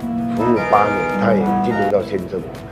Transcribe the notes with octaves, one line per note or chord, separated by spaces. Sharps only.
A#3
D#4 E4 A4
D#4 F4 A#4 B4 D#5 G#5 D7
G3
B3
G#3 F#4 A#4 D#5 F5 A#5